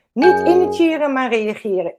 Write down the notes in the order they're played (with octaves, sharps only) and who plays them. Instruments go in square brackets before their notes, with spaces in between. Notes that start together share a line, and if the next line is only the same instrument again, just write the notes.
[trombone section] F#2 G#4 [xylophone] G#5 G6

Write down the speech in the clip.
Niet initiëren, maar reageren.